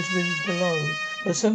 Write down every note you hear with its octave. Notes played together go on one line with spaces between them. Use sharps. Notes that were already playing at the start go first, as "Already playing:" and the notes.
Already playing: C#5
D#5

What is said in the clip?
village below. For some